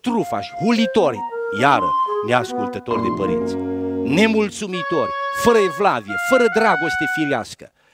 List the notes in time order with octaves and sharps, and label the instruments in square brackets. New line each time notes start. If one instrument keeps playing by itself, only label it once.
[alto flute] F5
C5
B3
A#5
A#4
D4
C6
G#4
F#4
B3
[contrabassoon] A#2 [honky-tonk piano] C6
[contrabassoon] F1
[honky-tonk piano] A#3
[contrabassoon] F#2
[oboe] C#5
F5
F#5